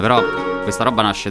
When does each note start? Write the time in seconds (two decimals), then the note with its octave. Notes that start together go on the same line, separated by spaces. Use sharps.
0.16 F#3 A#4
0.37 C#4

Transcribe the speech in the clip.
però questa roba nasce